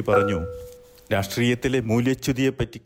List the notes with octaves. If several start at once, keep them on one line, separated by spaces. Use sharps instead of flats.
B4 E6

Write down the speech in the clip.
പറഞ്ഞു രാഷ്ട്രീയത്തിലെ മൂല്യച്യുതിയെപ്പറ്റി